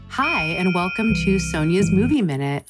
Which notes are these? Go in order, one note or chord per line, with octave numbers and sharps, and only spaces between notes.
F6 D7 D#7
C2 E3
G1 E3 G#3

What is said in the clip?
Hi, and welcome to Sonia's Movie Minute.